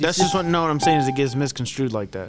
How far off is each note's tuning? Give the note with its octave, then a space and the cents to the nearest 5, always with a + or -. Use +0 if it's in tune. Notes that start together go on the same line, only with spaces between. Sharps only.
G5 +25
G5 +5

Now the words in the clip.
You That's just what no. What I'm saying is it gets misconstrued like that.